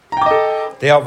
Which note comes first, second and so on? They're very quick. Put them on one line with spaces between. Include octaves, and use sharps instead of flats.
A#5 G5 D6 D#5 A4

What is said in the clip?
der